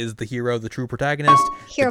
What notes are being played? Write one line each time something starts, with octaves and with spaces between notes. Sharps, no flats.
C#6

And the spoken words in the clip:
is the hero, the true protagonist, Hero